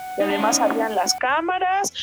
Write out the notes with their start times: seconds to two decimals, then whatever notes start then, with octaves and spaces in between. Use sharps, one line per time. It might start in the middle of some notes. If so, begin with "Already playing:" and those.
Already playing: F#5
0.20 D#4
0.30 D4
0.40 C#4 D#4
1.01 F#5